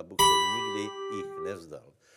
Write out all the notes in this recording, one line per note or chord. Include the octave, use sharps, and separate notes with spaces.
G4 B5